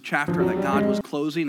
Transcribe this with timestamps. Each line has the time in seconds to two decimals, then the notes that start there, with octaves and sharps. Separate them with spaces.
0.28 F3
0.40 F#3
0.57 G3
0.73 G#3